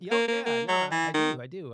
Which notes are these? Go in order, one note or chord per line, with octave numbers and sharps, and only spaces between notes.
A#3
A#3
A#3
F#3
E3
D#3